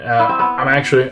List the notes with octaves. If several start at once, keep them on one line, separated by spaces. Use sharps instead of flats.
E4
C4
B3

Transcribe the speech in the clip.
uh, I'm actually